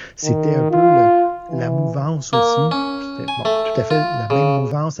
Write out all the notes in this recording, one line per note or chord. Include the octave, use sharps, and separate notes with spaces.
D#3
F4
E3
A#3
C#4
G#5
A3
F4
C#3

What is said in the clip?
c'était un peu la mouvance aussi, c'était bon, tout à fait la même mouvance